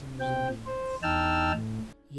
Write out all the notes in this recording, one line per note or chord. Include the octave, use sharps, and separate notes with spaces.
C3 C4 G5
C5
E2 D#4 G5 A5 E6 F6
A2